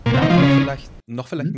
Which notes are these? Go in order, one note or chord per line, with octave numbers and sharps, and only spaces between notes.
A#2
C3
D#3
F3
C#3